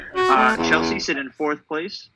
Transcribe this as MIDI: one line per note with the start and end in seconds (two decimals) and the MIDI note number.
0.16 0.32 66
0.37 0.54 57
0.56 0.96 40